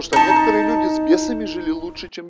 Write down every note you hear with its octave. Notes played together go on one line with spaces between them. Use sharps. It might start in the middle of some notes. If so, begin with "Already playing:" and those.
D#4 A5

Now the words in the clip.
что некоторые люди с бесами жили лучше, чем